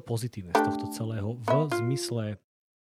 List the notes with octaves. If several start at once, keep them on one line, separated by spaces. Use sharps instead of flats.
A3 D4 G4
B3 E5
F4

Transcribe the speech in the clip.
pozitívne z tohto celého v zmysle